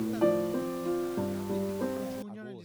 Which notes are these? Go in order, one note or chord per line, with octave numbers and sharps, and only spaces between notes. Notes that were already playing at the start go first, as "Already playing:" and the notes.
Already playing: A2
F3 D5
C4
F4
G2
G3
C4